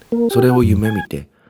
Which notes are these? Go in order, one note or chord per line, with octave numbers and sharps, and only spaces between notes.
A#3
G4
F#4
F#2
G#5